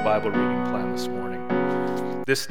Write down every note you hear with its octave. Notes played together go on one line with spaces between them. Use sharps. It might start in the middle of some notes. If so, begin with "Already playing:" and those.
Already playing: D#3 G#3 B3 F#5
B2 F#3 B3
C#3 F#3 B3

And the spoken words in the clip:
Bible reading plan this morning? This